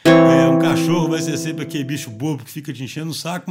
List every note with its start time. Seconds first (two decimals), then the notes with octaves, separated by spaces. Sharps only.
0.05 E3 C4 C#5